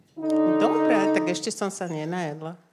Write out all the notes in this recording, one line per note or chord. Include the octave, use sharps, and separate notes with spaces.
D3 D#4